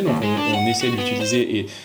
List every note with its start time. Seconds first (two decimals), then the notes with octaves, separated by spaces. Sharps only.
0.08 D#2
0.23 G#3
0.37 D4
0.54 F#5
0.81 F#4
0.98 B3
1.21 C5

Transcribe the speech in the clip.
Donc on, essaie de l'utiliser